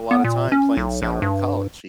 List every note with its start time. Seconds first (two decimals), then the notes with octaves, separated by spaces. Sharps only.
0.11 B3
0.24 A#2
0.52 C#4
0.77 B1
1.02 A#1
1.22 G2